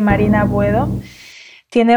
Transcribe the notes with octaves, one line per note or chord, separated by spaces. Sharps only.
B1 G2 B2 D#3